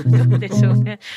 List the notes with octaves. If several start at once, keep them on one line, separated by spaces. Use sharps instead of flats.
B2 E3
B2 G#3